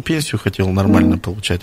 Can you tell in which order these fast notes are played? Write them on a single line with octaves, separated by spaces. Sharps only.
A3 D#4 B3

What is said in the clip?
пенсию хотел нормально получать.